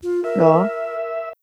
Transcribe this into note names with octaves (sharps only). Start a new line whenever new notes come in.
F4
A#4 E5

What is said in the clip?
Ja.